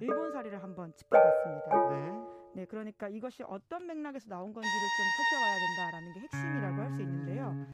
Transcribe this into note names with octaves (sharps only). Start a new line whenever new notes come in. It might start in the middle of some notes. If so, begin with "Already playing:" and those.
A4 D5
A#4 B4 C#5 D#5 G5 A5
F4 A4 C#5 G#5
A#5
C#3